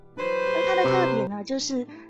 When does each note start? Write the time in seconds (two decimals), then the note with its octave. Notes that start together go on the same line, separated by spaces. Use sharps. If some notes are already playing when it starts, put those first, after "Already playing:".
0.18 F#3 B4 C5
0.84 C3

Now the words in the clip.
而他的特点呢，就是。